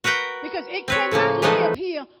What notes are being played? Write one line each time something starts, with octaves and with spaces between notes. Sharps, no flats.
F#4 A#4 B4 F#5 G5
C4 B4 C#5
A2 C#3 F3 A#3
E3 F3 G#3 A3 B3 D#4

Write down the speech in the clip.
Because it cannot live here